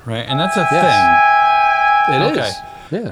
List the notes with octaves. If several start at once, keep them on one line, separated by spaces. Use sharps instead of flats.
E5 G5 G#5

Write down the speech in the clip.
Right. And that's a Yes. thing. It Okay. is. Yeah.